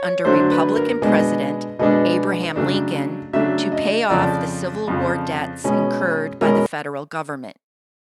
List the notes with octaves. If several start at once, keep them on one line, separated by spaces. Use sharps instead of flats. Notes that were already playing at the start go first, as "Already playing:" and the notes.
Already playing: C#5
D3 F#3 A3 D4 C5
B4
A#4
B2 G#3 B3 D4 D#5
B2 G#3 B3 D4 D#5
C#3 F#3 A3 D4
C#3 F#3 A3 D4 E5
D#5
F2 C#3 F3 D5
F2 C#3 F3
B2 G#3 C#4
B2 G#3 C#4 A#4